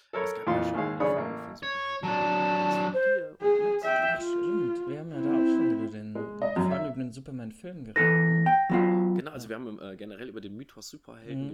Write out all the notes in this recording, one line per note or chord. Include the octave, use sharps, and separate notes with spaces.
A4 A#4 C#5 B5
F2 A#2 E3 F4 F5 C6
D#2 G#3 F5
C#3 D4 C#5 B5 D#6
A1 A#3
C#5
F#3 D4 A5
C5
G#4
E5 G5
F4
C4 E4
G#3
D#5
F#2
E5
E2 A4 B4 A#6
G5
F#3 B3 F4